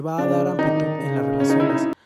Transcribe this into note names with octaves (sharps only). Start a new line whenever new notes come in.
C#3 D4
D#3 D#4
C#3
C#4
D#4
E4
D#4